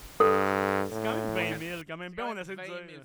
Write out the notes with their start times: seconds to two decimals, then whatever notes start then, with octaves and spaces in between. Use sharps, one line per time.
0.20 G2 A4
0.92 A2